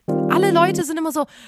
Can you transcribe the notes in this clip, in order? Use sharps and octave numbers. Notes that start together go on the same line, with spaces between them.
D#3 G3 C4 F4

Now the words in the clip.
alle Leute sind immer so,